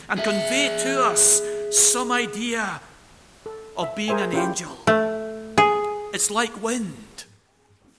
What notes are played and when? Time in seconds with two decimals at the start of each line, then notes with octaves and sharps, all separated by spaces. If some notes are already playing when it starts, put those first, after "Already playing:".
0.18 G#4 E5
3.46 A4
3.82 E5
4.08 G#4 A#4 C5 E5 G#5
4.33 C#4 E4 F4 G4 G5
4.87 A3
5.58 G#4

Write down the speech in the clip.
and convey to us some idea of being an angel. It's like wind,